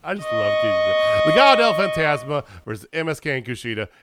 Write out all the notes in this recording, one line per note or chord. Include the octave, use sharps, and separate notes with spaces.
D#5 C#6